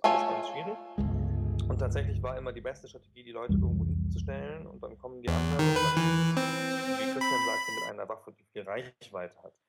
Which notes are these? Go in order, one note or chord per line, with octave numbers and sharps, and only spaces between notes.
A3 F4 C#5 G#5
G1 C#2 G#3
C2 F2 E3 G3
E2
D#3
B4
E3
C4
B5